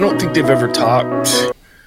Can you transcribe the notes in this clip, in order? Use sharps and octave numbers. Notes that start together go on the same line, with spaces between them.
C#4
B2 D#4
B2 E4
B2 D#4
B2 C#4
B3